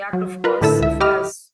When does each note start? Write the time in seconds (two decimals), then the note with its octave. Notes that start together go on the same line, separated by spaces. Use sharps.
0.13 F#3
0.44 F4 A#4 B4
0.61 A2 D3 E4 A4 E6
0.80 C#2 E5
1.00 G4 D#5 B5 D6 F6